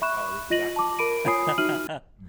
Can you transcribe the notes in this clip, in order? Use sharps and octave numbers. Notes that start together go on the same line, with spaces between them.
E5 B5 C#6 F#6 E7
F4 D#5 A#6 D#7 F#7
A5 D6
A#4 B5 D7 D#7
F4 C#5 G#5 B5 D#6 C7
D#4 F#4 E5 F6 D#7 F#7